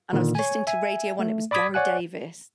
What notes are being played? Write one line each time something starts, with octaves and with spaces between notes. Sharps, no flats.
A#2 D3 D#3
C#5 G#5
E5 G#5
A3
D5 B5 D6 D#6 G#6 B6
C#5 D5 F#5 G#5 F#6